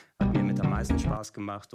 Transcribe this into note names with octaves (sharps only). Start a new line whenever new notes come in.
B1 B2 G3
C3 G3 A#3 D4
A#2 D3 F#3 G3
C2
A1 D#2 A#3 C#4
E1 D2 C3 E3